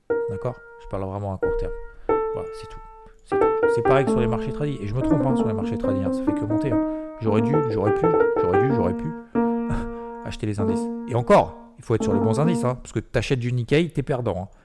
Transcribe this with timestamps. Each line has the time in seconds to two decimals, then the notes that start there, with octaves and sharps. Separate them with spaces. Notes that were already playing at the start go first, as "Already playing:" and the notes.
0.10 A#4
1.43 A#4
2.09 A4
3.32 G4
3.41 A4
3.63 A#4
3.85 G4
4.07 A3
5.01 D#4
5.11 D4
5.20 C4
5.29 A#3
5.39 A3
5.61 A#3
5.84 C4
6.06 C4
6.27 D4
6.50 D#4
6.71 D#4
7.27 A3
7.38 A#3
7.54 A4
7.70 A4
7.87 G4
8.04 A4
8.14 A4
8.20 A#4
8.36 A4
8.53 G4
8.70 A#3
9.35 A#3
10.59 A3
10.68 A#3
12.00 A3
12.11 A#3
12.21 A3
12.44 A#3